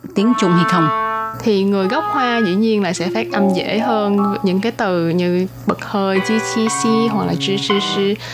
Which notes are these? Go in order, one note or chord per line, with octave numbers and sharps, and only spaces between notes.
A3
G#4
F4
C#4 D#4 C#5 E5 G5 G#5
D#5 E5 G5 G#5
G#5 C#6 D6 E6
G4 B4 C#5 F#5
C#3 F#5 B5 C#6 G6
D#3 E3 G3 F#5 C6